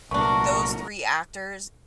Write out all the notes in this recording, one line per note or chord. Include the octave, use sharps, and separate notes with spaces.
C2 A#2 E3 D4 F#4 A#4 C#6